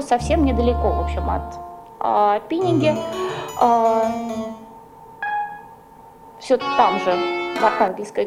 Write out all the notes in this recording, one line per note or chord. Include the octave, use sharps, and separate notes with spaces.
D2 F4
B2
A2
E4
F#4
D3
B5
A#4
A#3
A#3
A3
G#5
C#4 F#4
F4 A4
A3 B3 B4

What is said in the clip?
совсем недалеко, в общем, от а, Пиниги. А, все там же, в Архангельской